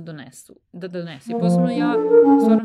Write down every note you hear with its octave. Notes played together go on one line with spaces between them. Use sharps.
A#3
F3
D4
A4
A#4
C#4
A3